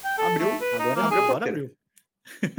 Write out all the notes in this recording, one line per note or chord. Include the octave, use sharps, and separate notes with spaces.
G5
A4
A3
B4
D#4
A#3
G#4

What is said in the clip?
abriu, agora, abriu agora abriu.